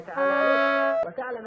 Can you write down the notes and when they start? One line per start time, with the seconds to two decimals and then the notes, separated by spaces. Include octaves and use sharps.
0.17 C#4 C#5
0.30 D5
0.41 D#5
0.54 E5